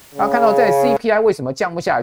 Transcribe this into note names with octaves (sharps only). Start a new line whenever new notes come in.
C#3